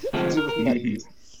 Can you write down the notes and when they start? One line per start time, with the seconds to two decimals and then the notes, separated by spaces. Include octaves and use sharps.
0.13 D2 C3 F3 G#3 A4
0.37 A#4
0.49 A#4